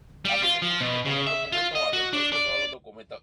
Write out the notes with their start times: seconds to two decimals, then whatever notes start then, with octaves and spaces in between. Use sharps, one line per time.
0.25 G3
0.42 F4
0.62 F3
0.80 B2
1.05 C#3
1.27 E5
1.52 F4
1.75 D#5
1.93 F#4
2.13 D4
2.33 D5